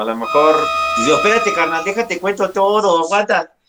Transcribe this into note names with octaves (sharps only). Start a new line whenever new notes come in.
E5 D#6